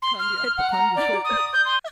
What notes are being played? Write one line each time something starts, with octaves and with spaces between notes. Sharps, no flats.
C6
F6
F#5
A#5
D5
D#6
G6
C6